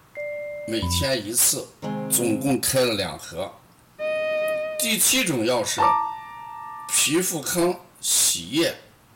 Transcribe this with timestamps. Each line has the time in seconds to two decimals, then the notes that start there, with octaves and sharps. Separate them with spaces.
0.15 D5 C7
0.82 F2 B5
1.82 C3 D#3 G#3 C4 G#5
4.00 D#5
5.78 A5 A#5 D6